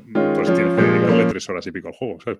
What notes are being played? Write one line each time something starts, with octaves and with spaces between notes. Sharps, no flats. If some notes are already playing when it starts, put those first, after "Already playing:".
D#3 G#3 C#4 F4
F3 C#4 F4
A#2 F3 G#3
F3 A#3 C#4